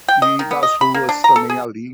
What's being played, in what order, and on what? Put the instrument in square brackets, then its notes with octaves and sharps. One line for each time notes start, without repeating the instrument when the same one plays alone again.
[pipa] G5
D#5
D#3
B3
D#5
B5
A#3
D4
A#5
A4
G#4